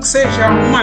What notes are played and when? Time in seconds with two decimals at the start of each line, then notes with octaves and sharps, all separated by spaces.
0.24 G2
0.47 D#3 G#3